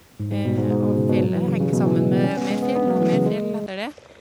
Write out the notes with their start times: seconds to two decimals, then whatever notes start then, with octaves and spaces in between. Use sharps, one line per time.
0.20 G#2
0.32 G#2
0.45 B2
0.58 G#2
0.71 G#2
0.83 B2
0.97 C#3
1.09 B2
1.22 F#3
1.35 E3
1.48 C#3
1.60 C#3
1.73 B2
1.86 E3
1.98 G#3
2.11 B3
2.24 C#4
2.37 B3
2.50 G#3
2.62 B3
2.75 B3
2.87 F#3
3.01 E3
3.13 C#3
3.26 G#3